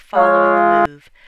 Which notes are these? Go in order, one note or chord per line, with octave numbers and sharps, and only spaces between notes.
G#3 F4 C#5 F5